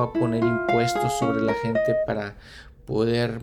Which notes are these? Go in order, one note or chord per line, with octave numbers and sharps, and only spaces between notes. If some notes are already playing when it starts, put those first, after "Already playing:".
Already playing: A4
E4
F4
F5
G#4
C#4
A#4
D#5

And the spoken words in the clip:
a poner impuestos sobre la gente para poder